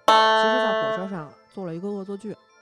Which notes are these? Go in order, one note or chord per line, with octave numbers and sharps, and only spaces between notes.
A3